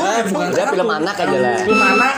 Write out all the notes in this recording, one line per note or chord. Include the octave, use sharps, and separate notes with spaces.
F#4 A#5
G#3 B3 C4 E6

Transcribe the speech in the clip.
bukan Dia film anak aja lah. film anak